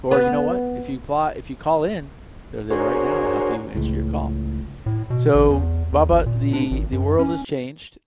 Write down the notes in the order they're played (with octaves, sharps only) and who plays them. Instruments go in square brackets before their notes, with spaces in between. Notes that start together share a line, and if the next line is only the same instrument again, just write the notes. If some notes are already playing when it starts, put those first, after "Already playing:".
[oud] B3
[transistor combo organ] D4 F#4 G#4 A#4 C5 C#5
[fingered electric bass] C#2 A2
[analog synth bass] A2
B2
A1
E2
E2
G#1
A#2
D4
G#1
F#2
C#4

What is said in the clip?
Or you know what? If you apply, if you call in, they're there right now to help you answer your call. So, Bubba, the, mm. the world has changed.